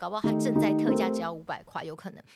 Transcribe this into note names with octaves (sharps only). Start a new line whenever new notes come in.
D#3 A3 D#4 G4
D#3 A3 D#4 G4
A3 C4 G4 A#4